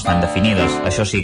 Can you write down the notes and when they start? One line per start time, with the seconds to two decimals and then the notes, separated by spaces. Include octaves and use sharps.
0.05 A3 D4 F5 G5 D#6
0.59 D3 C4 F#4 D5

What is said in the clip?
estan definides. Això sí,